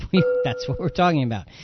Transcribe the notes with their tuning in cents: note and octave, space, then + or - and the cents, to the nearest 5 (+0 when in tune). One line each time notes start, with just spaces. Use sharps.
B4 +15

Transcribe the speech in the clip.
That's what we're talking about.